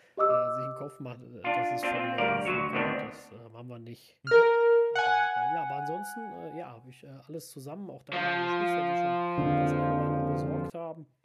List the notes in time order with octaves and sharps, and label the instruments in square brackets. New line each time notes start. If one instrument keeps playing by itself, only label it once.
[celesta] G4 D#5 D6 E6
[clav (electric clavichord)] D4 F4
C4 D4 F4
C4 F4
D2 G3 A#4 D5 F5
D2 F#3 F#4 C#5
D2 D#3 B3 C4 D4
[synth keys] A#4 F6
F#5 G#5
[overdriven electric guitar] F3
[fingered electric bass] F2 D3